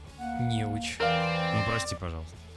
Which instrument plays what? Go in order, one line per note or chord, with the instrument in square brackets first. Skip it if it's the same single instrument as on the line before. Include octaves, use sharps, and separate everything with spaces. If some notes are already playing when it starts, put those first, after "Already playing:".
[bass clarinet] A#3 [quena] F#5
[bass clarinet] E3 [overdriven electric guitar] C4 [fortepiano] A#4 F5 [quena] D5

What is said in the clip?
Неуч. Ну, прости, пожалуйста.